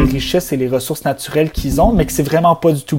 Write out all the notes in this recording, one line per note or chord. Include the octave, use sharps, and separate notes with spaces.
C4
C#4
C#4
C4
C4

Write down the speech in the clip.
les richesses et les ressources naturelles qu'ils ont, mais que c'est vraiment pas du tout